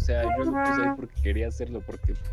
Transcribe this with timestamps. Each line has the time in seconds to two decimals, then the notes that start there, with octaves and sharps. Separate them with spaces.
0.21 F4
0.28 F5
0.36 C5
0.44 E4
0.51 C#4